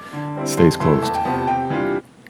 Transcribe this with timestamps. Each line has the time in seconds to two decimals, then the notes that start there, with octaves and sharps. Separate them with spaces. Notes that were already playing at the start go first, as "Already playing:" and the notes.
Already playing: D6
0.13 D3
0.35 G3 C4 E4
0.58 F2 C6
0.80 E3 A3 E4 C6
1.02 E2 A5
1.15 G5
1.25 C3 F3 B3 A5
1.47 C3 G5
1.70 E3 G3 D4 F4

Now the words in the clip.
stays closed.